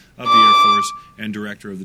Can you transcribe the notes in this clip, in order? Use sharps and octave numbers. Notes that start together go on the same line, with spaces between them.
D6